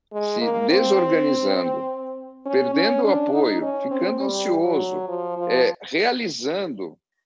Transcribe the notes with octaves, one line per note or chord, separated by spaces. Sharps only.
G#3
A#3
C4
C#4
C#4
D4
D#4
C#4
C4
G3
F#3
F3
F3